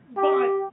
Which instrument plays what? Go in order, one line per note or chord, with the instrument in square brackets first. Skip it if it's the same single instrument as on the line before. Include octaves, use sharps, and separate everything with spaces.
[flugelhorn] G4